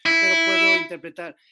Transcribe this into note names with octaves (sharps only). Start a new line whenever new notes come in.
E4